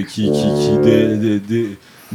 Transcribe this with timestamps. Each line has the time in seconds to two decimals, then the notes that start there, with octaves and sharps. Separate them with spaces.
0.21 D2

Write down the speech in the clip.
qui, qui, qui des, des,